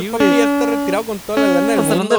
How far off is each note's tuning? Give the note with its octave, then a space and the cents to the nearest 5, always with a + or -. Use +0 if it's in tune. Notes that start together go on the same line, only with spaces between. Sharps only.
C#4 +45
C#4 +10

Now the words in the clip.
el papi ya está retirado con toda la lana del mundo.